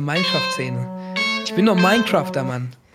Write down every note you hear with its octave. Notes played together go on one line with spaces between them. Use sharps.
C#5
F#3 C5
F#3
A3 C#5
A3
C5
F#3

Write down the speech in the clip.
Minecraft-Szene. Ich bin doch Minecrafter, Mann.